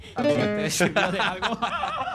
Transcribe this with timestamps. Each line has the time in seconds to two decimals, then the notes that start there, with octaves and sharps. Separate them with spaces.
0.18 B3
0.24 D4
0.29 D3
0.35 B2
0.40 G#3